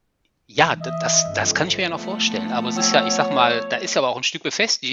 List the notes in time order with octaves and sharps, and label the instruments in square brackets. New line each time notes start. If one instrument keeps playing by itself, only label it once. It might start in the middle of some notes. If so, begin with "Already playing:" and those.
[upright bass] E3
[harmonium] D#5 E5
[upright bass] G1 [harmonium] F2
[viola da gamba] F3 A3 B3
[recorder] C#5 [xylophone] F#5 G5 E6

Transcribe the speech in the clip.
Ja, das, das kann ich mir ja noch vorstellen. Aber es ist ja, ich sag mal, da ist ja aber auch ein Stück befestigt